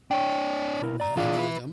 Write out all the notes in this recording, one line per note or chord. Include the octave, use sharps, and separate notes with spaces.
D4 C#5 G5
B2 E4 A#4
D5 A#5
E3 D4 F4 G#4 F5
E4 B4